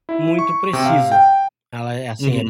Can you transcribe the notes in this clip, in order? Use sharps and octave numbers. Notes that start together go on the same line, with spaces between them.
E4
C#6
C3
F5
G5